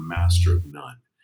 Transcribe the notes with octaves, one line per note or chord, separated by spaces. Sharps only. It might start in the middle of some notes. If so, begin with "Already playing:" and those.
F2